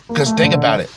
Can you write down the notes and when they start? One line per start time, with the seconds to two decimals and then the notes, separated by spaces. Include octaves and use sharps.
0.09 A#3
0.26 A3
0.43 D3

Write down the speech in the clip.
Cause think about it.